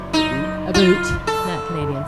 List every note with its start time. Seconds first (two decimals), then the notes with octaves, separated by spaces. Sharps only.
0.13 D#4
0.74 F4
1.27 A4